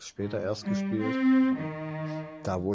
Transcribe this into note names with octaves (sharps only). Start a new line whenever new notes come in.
G#2
G3
C4
D#3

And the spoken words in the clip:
später erst gespielt. Da, wo